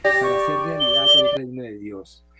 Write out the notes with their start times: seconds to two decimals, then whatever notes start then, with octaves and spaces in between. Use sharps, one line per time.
0.05 G4 D5 A#6
0.23 C#6
0.80 G7